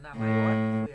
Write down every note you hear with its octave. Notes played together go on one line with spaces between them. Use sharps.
A2